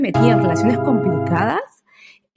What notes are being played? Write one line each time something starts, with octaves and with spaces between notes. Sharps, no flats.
G#2 C3 E4 G#4 F5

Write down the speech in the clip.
metí en relaciones complicadas